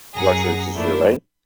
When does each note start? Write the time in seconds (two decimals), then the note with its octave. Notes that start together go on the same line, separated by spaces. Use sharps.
0.15 F#2 G#4 F#5 A#5 A#6
0.74 F#2 F3 A3 A#3 D4 E4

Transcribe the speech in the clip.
rushers this year, right?